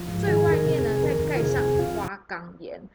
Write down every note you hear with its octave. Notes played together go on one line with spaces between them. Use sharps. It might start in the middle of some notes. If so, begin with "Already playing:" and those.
Already playing: F3
G#2
D#3 G#4
F2
A#4
C3
G#4
F2
D#3 A#4
F2
F4
C3 G#4
F2
F2 F4